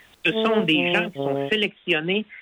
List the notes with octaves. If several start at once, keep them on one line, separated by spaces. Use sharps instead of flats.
A3
F3
C#3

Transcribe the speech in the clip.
ce sont des gens qui sont sélectionnés